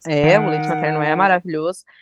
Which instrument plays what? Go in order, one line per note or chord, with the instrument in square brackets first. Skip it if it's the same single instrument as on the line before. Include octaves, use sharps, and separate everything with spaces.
[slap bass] D#3 [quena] F#5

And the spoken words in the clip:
É, o leite materno é maravilhoso,